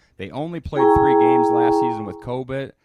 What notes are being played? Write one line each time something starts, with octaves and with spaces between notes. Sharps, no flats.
E4 G#4 G5 G#5 A#5 C#6